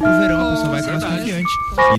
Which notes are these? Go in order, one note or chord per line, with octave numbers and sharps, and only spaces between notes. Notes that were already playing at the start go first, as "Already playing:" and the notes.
D#4 E5 F6
D6 C#7
C5 G#5 B5 C#6 D6 A#6